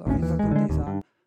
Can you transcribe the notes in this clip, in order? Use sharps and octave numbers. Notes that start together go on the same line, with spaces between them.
G#1 D2 A2 C#4
D#2 E3
A1 G#3
D3 G#3
D1 D#2
G2